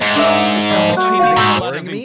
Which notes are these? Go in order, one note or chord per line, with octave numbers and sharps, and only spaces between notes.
G#2
D4 A#4 E5
F3 G3 D#5
F#4 F#6
F5 G6
G#2 A#5 E6 G6